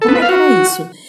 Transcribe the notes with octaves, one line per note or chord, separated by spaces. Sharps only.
A4
B3
B4
F5
F#4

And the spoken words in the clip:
Como é que era isso?